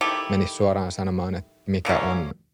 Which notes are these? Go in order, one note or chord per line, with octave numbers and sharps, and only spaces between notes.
D#3 A3 E4 G4
D3 E3 A#3 C#4